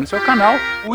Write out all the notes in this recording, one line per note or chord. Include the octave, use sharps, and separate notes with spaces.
C4 F4 G4
A#4